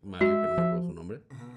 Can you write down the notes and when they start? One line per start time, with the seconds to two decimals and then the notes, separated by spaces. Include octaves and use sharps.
0.21 G#3 F#4 E5
0.58 F3